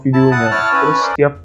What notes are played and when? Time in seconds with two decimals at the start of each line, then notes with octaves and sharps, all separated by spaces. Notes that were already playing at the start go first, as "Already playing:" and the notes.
0.13 E4 A5
0.32 F#5 A5 D#6
0.51 E4 C#5 A5 F6
0.72 C#4 B4
1.02 A#4 C5 D5